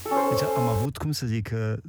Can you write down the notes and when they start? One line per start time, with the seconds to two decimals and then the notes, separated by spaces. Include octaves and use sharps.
0.05 A4
0.11 C#4
0.17 C5